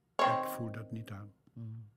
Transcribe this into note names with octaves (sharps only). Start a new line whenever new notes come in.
D#3 C4 C#5